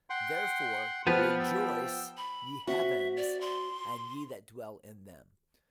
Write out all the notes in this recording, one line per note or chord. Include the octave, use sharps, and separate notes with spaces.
F#5 G5 C6
F3 B3 G4 B4 F#5 F6
G5 E6
B5
C4 F#4 E5
D5
C6